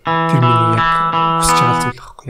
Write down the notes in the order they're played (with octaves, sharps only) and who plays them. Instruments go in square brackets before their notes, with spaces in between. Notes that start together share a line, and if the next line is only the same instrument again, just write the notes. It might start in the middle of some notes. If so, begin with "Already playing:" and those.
[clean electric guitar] E3
E3
E3
E3
B3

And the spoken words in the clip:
тэр миний яг хүсэж байгаа зүйл байхгүй.